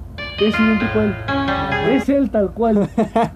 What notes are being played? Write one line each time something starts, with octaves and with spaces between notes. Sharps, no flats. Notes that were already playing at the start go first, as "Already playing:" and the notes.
D5
D#5
F4
A2
C#4
G3
G#4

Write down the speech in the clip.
es idéntico a él. Es él tal cual.